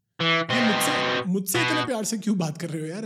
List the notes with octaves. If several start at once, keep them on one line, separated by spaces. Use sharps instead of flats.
E3
B2 C4
B2